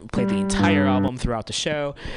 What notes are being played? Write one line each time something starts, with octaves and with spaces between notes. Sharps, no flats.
G3
G2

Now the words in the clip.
We played the entire album throughout the show.